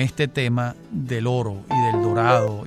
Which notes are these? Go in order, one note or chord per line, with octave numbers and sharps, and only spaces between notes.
A5
F4
C5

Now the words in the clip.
este tema del oro y del dorado